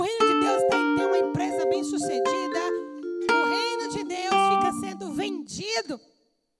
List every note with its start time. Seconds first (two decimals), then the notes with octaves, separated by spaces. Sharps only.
0.20 D4 A4
0.46 G4 C5 F5
0.72 D4 A#4
0.97 G4 C5 F5
1.23 D4
1.49 G4 C5 F5
1.74 D4
2.00 G4 C5 F5
2.25 D4 C5
2.52 F4 A4
2.78 D4
3.03 F4 A4
3.28 D4 A#4
3.54 F4 A4
3.80 D4
4.06 F4 A4
4.31 G3 G4
4.57 A#3 D4
4.83 G3
5.09 A#3 D4